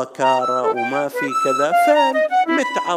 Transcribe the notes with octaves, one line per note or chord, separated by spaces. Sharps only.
A#5
E6
A4
G5
B4
E6
F5
A#5
D#5
F#5
E4
B5